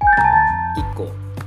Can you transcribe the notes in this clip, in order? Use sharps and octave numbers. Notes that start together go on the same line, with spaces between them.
G#5
G6
A6
A#5
A5